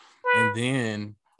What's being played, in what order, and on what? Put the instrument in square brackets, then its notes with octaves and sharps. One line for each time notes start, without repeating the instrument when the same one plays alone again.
[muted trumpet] B4